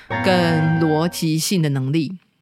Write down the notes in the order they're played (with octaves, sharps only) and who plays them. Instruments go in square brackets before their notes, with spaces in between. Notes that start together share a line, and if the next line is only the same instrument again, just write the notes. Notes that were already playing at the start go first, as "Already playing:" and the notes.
[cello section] F#2 B3 F5 [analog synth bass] A2 [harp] C#5 A#5 A6 [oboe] G5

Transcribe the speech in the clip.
跟逻辑性的能力。